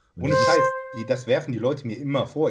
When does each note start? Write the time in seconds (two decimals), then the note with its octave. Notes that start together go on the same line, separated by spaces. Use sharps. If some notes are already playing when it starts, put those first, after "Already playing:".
0.27 C5